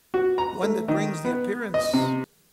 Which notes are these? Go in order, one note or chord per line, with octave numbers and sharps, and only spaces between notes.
F#4
A#5
A3
D#3
B3
D#5
C3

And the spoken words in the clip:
One that brings the appearance